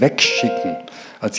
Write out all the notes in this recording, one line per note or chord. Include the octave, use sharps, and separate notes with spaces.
A#4
C5
F5